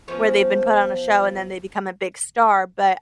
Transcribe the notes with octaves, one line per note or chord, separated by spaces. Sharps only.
F3 B3 C#4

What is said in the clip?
where they've been put on a show and then they become a big star, but